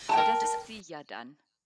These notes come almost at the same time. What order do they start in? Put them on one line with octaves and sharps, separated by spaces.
A5 G5 A#4